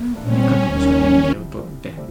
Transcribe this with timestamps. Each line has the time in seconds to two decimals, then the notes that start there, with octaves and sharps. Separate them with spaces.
0.24 A#2 G3 C4 C#4
0.71 D#2 D#3 G3 C#4